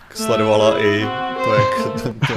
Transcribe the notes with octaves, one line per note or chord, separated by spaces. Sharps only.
A3 E5
E4 G#4
C4 F#4
C5
A3 A#3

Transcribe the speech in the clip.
sledovala i to, jak to,